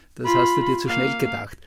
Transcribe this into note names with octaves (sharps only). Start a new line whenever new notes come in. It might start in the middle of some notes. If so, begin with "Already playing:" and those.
F4 B5
A#3 F5